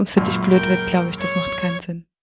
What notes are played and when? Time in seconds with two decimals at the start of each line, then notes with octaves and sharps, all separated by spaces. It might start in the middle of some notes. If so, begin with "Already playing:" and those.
0.17 C#2 F#2 A#2
0.50 A#4 G5
1.20 C#5